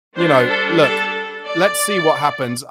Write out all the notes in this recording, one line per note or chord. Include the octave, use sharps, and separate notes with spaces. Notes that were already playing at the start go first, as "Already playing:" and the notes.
G3 D4 C5
A4
A4
D5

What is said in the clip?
you know, look, let's see what happens.